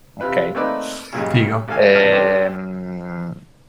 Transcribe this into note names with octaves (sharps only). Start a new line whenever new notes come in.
C3 F4 B4
A3 A#3 C4 D#4 B4 D5
G2 A#2 C#3 F#3 G#3
A1 A4 F5 G#5
G#1 C3 C#4 A5 F6
C#4 D4 G4 A4 C5 A5